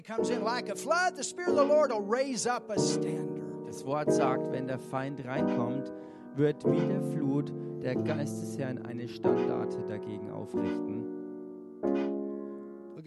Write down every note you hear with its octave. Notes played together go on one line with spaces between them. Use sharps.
F#3 B3 D#4 F#4 A4
A3 C#4 F#4 A#4
D#3 F#3 A3 D4
D#3 F#3 A#3 D#4 G#4
G3 B3 D#4
D3 F3 A3 C4
A2 F3 A3
F#3 B3 E4 G#4
F#3 A#3 D4
G#3 C#4 F4